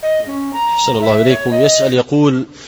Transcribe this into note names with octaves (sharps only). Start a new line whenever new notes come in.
D#5
C#4
A#5
E5
C#5
D#5